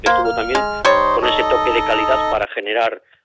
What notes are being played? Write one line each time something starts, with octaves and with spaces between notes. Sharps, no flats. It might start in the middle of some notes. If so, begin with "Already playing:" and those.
A#3 C5
F6
G#3
G3 D#4 C5 C#5
D#4 A4 D#5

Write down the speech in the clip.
que estuvo también con ese toque de calidad para generar